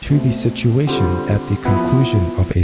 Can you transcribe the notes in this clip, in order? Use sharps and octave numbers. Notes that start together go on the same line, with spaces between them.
B2 A3 C4
D3 G3 C4 F4
F3 B3 E4